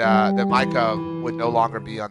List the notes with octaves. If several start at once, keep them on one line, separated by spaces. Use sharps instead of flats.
G3
E3
E3
C#3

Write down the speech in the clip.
uh, that Micah would no longer be on